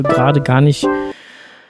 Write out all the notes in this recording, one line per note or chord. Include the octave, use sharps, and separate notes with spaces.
D5
E4 B4 E5
D4 G4 C5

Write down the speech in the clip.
äh, gerade gar nicht